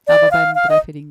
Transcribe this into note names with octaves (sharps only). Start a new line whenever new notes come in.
D5
F5
F5
D#5